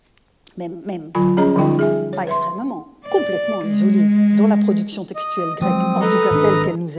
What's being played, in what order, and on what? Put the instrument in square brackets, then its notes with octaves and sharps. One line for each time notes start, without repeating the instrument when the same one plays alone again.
[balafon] D3 F#3 F4 G#5 B5
G3 C#4 G#4 C#5 D#5 A#5
D3 F3 G3 D#4 F4 G5
G#4 E5 G#5
C#5
B4 E5 C6
[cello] D5
G#3
[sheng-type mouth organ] D#5
[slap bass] F3 F#3 G#3 [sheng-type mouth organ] C4 D#6
[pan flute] A4 [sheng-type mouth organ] B4 D#5 A#5
[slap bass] G#1 D4